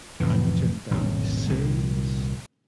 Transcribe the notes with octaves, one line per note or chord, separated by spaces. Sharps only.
F1 A2 E3
D#1 G#1 B2 F#3
C2 A#2 D#3